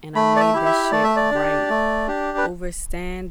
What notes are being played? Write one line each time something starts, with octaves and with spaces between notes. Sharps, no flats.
A3 B5
D5
E5
E4 G4
E5
A3 D5
E5
D5
D4 G4
A3
D4 G4
B4